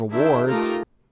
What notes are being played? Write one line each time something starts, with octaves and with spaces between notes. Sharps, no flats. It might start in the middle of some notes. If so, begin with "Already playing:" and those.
D#3 D4 E4 G#4 E5 G5
A3 D#4 F4 G4 A4 A#4